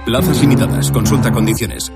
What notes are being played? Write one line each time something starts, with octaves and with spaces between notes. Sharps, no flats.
F1 E2 F#3
A#2 C#3
C#2
C#2 A2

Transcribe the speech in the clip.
Plazas limitadas. Consulta condiciones.